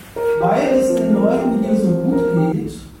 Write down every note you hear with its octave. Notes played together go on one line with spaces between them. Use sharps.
A#4
G4
C4
F3
A#4
G4
C4
F3
A#4
G4